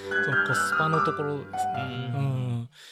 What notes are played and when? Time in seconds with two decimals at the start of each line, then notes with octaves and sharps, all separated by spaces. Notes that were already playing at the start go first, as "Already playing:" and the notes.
Already playing: G2
0.11 F#6 G#6
0.32 F6 G6
0.45 F6
0.52 E6 F#6
0.72 D#6 F6
0.93 D6 E6
1.53 F#5
1.74 F5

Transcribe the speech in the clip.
そのコスパのところですね。うん。うん。